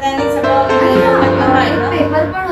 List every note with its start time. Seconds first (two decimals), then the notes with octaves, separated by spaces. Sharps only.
0.18 G2 A#4 D5
0.43 G2 C5 E5
0.69 C4 A4 C5
0.95 F3
1.22 G2
1.47 G2
1.74 A#3
2.00 G2